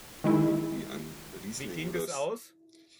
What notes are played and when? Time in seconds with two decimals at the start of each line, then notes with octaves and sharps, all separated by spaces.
0.24 D#3 G#3 E4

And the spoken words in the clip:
irgendwie an Riesling Wie ging das aus?